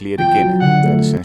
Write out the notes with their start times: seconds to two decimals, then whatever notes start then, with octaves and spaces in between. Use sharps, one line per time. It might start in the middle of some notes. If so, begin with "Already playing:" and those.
0.18 F2 G5
0.40 F#3
0.61 D3 F#5
0.83 A3